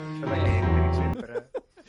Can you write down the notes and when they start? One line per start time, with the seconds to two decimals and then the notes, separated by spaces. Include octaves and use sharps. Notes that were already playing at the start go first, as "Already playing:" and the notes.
Already playing: D#3
0.25 F#2 C3 F#3 C4 E4
0.61 E2 C3 F#3 C4 E4
0.98 F#3 C4